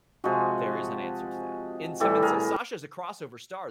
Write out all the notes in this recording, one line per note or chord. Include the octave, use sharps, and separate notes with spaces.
C3 F3 G#3 F#4 G#4
A2 E3 G3 G4 A4
G#4 A#4